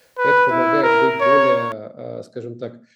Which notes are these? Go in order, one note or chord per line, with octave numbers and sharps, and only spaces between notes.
B4
E4
A#4
C#5